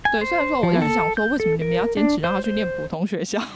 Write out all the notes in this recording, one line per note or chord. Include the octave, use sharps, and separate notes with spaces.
G#5
C5
F3
A4
G6
A4
A#4
D4
C5
C5